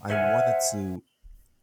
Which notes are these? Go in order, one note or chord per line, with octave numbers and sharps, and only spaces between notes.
C5 E5 F#5 G#5 F6